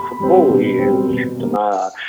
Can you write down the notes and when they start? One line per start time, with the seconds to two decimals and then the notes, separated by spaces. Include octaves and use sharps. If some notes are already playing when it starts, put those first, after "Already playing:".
Already playing: B5
0.20 G3 C4
0.50 B2
0.79 G3 C4
1.10 B2
1.39 G3 A#3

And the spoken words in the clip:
футбол и, в общем-то, на